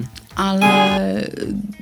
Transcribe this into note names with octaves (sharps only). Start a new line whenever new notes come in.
B2 D3 G#3 G#4 G#5